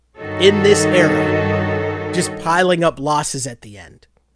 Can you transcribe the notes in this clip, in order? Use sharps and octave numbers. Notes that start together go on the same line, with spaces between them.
G2 D#3 D#4 F#4 A4 C#5